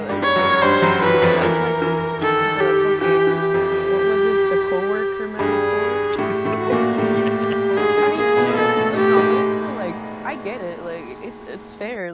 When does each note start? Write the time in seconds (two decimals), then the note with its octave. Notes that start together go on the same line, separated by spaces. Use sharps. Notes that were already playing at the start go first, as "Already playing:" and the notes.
Already playing: G#2 G#3
0.09 G2 G3
0.23 C#5
0.36 F#2 F#3
0.62 G2 G3 C5
0.82 F#2 F#3
1.02 E3 B4
1.13 F#3
1.22 F2 F3
1.42 E3 A#4
1.82 E3
2.21 D#3 A4
2.61 G4
3.01 E3 G4
3.27 E3
3.40 G4
3.54 F2 F3
5.39 G2 G3 G#4
6.18 A2 A3 G4
6.45 A2 A3
6.59 F#4
6.67 A3
6.72 A#2 A#3
6.98 A2 A3 G4
7.38 G4
7.70 G3
7.77 G#2 G#3 G#4
7.98 G#2 G#3
8.18 A#2 A#3 G#4
8.37 B2 B3
8.57 A#2 A#3 A4
8.77 A2 A3
8.97 A2 A3 G4
9.17 G#2 G#3